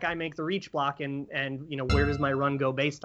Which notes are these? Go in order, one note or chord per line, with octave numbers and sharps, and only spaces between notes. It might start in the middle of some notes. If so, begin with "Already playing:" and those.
D2 G2 F5 E6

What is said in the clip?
guy make the reach block and and you know where does my run go based